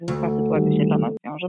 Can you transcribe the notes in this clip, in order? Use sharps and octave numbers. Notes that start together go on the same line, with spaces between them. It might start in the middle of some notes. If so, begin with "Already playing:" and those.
D2
D#3 G3 A3